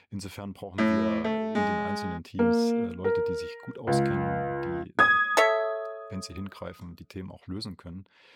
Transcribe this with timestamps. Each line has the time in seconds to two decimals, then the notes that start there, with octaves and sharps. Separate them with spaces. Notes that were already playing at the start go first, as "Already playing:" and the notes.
0.78 A2
1.24 A3
1.55 G#3
2.39 A#3
3.04 A#4
3.87 C#2
4.99 D#6 G#6
5.37 A4 C#5 E5